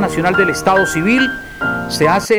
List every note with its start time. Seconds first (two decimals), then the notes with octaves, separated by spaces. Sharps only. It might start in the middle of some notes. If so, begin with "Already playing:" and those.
Already playing: D#2 D#3
0.34 F6
0.76 G6
1.18 G6
1.61 C2 A#2 F3 F6
2.03 C6